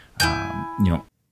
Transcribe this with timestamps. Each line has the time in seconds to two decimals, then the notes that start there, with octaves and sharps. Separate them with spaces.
0.20 E4 G#5 G6